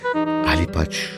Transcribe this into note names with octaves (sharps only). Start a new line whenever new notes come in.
B4
D#4
D#4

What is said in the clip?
ali pač